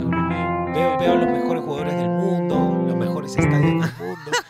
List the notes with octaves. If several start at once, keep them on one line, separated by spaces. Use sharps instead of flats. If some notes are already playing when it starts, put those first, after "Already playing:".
Already playing: F2 C3 E3
E4
F4
C4
A3 B3 C4 F4 B4
B3
F3
G3 C4 G4 B4
E3
D3
E3